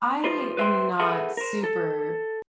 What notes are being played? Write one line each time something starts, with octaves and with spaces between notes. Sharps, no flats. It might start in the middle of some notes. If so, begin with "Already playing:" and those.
F4 G4 B4 C5 B5
B4 C5 E5 F5 G5 C6
G#4 A4 B4 E5 F#5 B5
A#4 C5
A4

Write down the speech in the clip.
i am not super